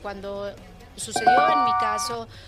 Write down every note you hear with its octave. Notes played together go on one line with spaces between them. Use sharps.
G5
F#5
D6
A#5